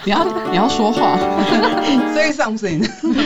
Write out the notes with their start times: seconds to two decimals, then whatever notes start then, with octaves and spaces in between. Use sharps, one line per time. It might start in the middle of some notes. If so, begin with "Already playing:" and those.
0.21 A3
0.45 D4 F#4
0.70 A3
0.96 D4 F#4
1.21 G3
1.47 A#3 D#4 G#4
1.72 G3
1.98 A#3 D#4 G#4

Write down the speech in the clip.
你要你要说话，Say something。